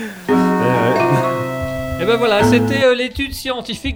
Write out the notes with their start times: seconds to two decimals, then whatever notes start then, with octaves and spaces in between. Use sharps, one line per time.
0.29 F#3 C4 D#4 F#4 G#4
0.74 B2 A#4 G#5
0.96 C3 F4 C5 E5
1.23 E5 C#6
2.39 A2 B3 F4 A4 A#5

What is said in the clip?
Eh ouais. Et ben voilà, c'était euh, l'étude scientifique.